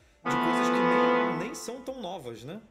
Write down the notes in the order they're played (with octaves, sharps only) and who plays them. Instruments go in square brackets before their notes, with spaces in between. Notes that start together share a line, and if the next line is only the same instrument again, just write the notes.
[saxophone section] E3 F3 A3 B3